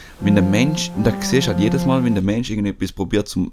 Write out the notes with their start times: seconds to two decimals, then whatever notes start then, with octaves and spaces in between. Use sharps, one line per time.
0.21 F3
0.95 G3
1.31 F3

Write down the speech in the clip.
Wenn der Mensch, da siehst du halt jedes Mal, wenn der Mensch irgendetwas probiert, zum,